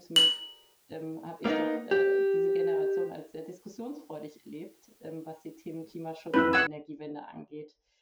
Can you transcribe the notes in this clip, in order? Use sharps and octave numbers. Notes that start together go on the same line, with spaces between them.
F#7
A#3 B3 D4 D#4
G4
F2 E4 B4 E6
F#5 E6 G#6